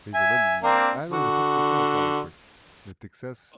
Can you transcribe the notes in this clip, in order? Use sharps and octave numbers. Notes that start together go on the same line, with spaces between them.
E5 G#5
A#3 C4 D4
D3 F#4